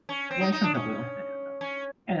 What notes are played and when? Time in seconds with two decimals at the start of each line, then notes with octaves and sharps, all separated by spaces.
0.09 C#4
0.31 C4
0.41 D#4
0.52 D#4
0.63 D4
0.74 C#4
1.61 C#4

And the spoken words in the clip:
يعني شنو تطوير محتوى جذاب؟ يعني